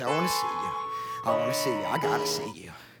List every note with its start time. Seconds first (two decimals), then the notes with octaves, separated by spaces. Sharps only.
0.07 A4 B4 G#5 C6 C#6
1.28 A#2 D3 C#5 D#5 A#5 B5
2.03 D#2 A#3 G#4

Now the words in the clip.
I want to see you. I want to see you. I got to see you.